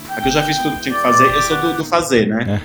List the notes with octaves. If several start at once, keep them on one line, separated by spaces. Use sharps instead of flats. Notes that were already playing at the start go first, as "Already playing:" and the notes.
G5
D5
G4
F#5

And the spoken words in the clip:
aqui eu já fiz tudo que tinha que fazer, eu sou do, do fazer, né?